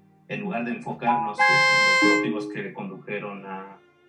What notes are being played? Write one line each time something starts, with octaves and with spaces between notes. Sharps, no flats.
G#5 B5
C5 G#5 G#6
D#4 G#4